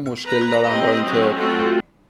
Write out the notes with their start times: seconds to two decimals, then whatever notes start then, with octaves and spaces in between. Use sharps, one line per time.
0.24 B4 A#5
0.66 C4 G4 D#5
1.05 F#3 C4 C#4
1.36 A3 C4 F4 F#4 A4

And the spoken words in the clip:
مشکل دارم با اینکه